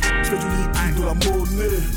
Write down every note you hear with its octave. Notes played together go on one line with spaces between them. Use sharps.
D#2 G4 A#4 A#5